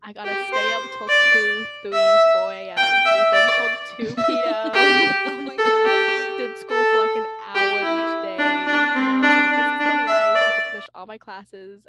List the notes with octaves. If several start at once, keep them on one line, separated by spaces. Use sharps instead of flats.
G4
C5
D5
E5
G5
E5
D5
E5
G4
A4
G4
A4
G4
E4
D4
D4
C4
D4
D4
D4
E5
D5